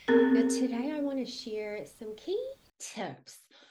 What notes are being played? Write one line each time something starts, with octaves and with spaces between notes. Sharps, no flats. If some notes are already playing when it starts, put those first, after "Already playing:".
B3 C4 G#4 A#4